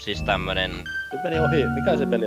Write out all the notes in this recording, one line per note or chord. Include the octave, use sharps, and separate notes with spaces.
G#1 D#2 D#3 E7
G6
F#5
D#2 C#3 A#3 F#5 F6 F#6
F#3 A#3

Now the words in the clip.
siis tämmönen, Nyt meni ohi. Mikä se peli